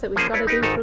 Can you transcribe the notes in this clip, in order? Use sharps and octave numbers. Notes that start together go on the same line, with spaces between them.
F3 A#3 C#4 G#4 C5
E4 B4 C#5 D5
D#4 G4 B4
G#1 G#2 D#3 D#4 A4 A#5